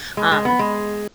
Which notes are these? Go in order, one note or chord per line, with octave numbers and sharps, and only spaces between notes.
G#3
G#3
B3
G#3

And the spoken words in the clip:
um,